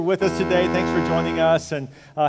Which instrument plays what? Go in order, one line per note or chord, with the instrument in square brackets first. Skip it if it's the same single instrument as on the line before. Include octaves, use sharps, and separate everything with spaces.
[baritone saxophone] E2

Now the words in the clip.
with us today. Thanks for joining us. And uh,